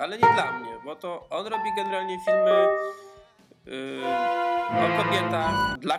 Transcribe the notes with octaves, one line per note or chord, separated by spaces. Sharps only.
A#4
A5
D#5
G4
F4 B4 F5
A2 E3 F3
A1 G2 B5 F#6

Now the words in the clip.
ale nie dla mnie, bo to on robi generalnie filmy yy, o kobietach, dla